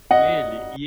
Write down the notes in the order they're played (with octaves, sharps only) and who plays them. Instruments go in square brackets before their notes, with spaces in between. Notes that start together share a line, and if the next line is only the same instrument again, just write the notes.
[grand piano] D#5 F#5